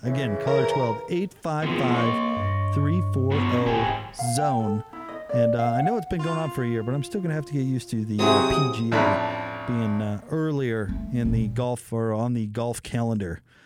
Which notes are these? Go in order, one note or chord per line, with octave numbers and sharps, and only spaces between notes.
C#3 E3
A#4
E3 F3 G#3 B3
A#3
C#5 D#5
G2
B3 C#4 F#4
D1 G#2 G4 G#5
F5
G5
A4
E4
D#5
D5
F5
F#5
F4
G#2 C3 F#3 C4 E4 F#4 G#4 D#6
A1 F2 D4 A#5 B5
A3
A#2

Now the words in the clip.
Again, caller 12 855 340 Zone. And uh, I know it's been going on for a year, but I'm still going to have to get used to the uh, PGA being uh, earlier in the golf or on the golf calendar.